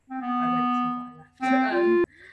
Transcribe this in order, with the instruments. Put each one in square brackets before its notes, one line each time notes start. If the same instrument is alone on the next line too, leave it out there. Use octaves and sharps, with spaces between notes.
[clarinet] C4
B3
C4
F4